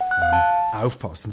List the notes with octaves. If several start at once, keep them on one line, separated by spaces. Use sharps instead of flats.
F#5
F#6
F5
A5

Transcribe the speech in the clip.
ähm, aufpassen.